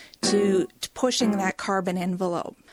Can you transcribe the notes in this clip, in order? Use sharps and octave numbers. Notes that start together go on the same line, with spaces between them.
A2 G3 B3 F#4
A2 G3 C4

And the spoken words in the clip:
to, to pushing that carbon envelope.